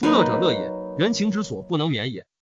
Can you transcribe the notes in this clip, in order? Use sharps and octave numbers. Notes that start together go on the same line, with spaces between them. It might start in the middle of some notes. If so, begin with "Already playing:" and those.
F#3 A#3 D#4 B4